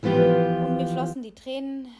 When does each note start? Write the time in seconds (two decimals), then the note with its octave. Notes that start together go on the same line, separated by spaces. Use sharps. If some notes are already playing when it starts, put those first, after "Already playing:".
0.03 E3 F3 B3 F4 G4